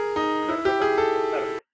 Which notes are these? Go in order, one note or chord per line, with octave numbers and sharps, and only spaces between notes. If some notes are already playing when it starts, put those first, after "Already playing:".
Already playing: G#4 A#4
D#4
E4
G4
G#4
A4